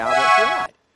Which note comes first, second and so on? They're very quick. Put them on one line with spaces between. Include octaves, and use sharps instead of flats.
E5 G#5 F#5 C#6